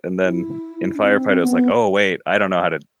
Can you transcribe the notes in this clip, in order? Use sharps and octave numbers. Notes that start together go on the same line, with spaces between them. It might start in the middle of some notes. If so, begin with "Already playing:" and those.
E4
D4
C4
C4
B3